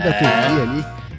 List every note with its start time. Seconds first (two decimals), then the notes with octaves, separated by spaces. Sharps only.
0.24 A#3 F#4 A#4
0.43 D#3
0.49 F#4